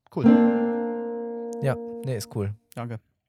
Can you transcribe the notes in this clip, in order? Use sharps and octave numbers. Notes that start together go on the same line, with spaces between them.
A#3 C4 D4